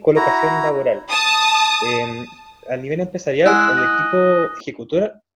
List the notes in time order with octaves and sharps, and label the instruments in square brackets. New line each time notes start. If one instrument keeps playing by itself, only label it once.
[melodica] E4 F#4 A#5
[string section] A5 D#6
[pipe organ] G#3 E6 [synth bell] E4 F#5 G#5 [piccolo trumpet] F#6
[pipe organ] D#5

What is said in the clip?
colocación laboral. Em, a nivel empresarial, el equipo ejecutor